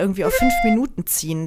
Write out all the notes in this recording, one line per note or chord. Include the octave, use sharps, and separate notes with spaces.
A4
C5
F5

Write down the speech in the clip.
irgendwie auf fünf Minuten ziehen.